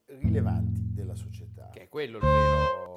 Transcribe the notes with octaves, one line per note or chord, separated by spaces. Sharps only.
F2 A2
D2 C5